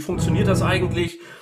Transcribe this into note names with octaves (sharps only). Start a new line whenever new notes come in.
G1 D#2 B2 E3 F#3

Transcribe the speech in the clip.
funktioniert das eigentlich?